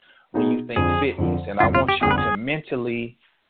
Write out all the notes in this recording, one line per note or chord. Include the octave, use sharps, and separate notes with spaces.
B2 B3 D#4 G#4
F2 D3 F3 G#4
F2 D3 F3
G1 F2 D3 F4
F4
G4
G1 F2 D3 G#4
B4
G#4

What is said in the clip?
when you think fitness, and I want you to mentally